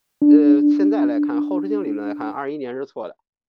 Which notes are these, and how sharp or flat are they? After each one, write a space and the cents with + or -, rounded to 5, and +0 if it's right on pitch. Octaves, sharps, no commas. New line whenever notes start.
D4 +0